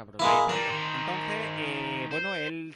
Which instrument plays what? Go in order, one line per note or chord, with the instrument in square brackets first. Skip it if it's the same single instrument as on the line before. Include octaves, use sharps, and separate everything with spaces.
[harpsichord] G#3 A#3 E4
[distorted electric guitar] G3 D4 [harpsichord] A#4
[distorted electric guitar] D#3 C5
C5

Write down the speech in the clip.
Ahí problemática. está. Entonces, eh, bueno, él